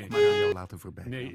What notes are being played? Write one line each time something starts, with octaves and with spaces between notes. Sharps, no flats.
G#4